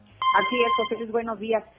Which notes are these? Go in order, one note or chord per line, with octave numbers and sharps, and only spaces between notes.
C6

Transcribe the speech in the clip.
Así es, José Luis, buenos días.